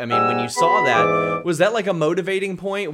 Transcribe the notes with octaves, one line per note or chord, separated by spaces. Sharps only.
G#2 G3 D#5 F#5 G#5 E6
B2 B3 G#4 B5
E2 G#2 E3 D5 E5 D6